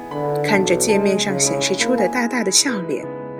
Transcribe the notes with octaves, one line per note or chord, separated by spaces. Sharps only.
D3
B1
G#3
C#3
A#3